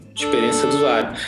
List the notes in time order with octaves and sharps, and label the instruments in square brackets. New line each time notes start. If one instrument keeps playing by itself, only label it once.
[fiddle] D4 [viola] A4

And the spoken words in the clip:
experiência do usuário.